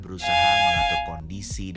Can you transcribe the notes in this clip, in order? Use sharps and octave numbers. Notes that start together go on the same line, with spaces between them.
F5 G#5